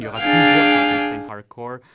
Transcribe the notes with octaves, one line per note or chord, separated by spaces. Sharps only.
D4 G#4 F5 G5 G#5